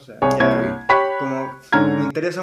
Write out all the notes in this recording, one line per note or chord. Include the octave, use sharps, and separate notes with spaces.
C2 G#4 C#5
C2 A#3 E4 C#5 G#6
G4 C#5 B5 C#6 F#6 B6
G#2 D3 C#4 A#5 F6 G#6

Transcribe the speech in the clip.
sea, ya como me interesa